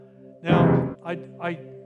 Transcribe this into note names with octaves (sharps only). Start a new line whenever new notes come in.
F#1 E2 C3 E3 G#3